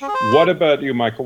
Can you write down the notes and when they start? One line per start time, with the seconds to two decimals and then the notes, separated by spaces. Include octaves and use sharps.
0.02 C#4
0.08 G#4
0.14 C5